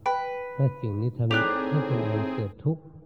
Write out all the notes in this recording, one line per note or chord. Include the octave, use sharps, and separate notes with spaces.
B4 G5
A2 C4 D#4 G4 G#4 D5 F#6 F7